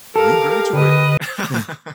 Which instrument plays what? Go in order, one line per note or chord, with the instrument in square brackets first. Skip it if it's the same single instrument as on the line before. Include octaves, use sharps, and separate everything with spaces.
[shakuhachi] G4 [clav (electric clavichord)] A4 [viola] A#4 F5
[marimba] D3 [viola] B4 D#5